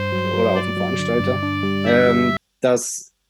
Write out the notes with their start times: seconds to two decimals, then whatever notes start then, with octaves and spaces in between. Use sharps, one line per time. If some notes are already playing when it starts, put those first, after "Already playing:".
Already playing: G2 C5
0.12 F#3
0.34 F#3
0.55 F#3 D5
0.77 F#3
0.99 D3
1.20 G2
1.43 D4
1.63 G3
1.85 D3 E5
2.07 G3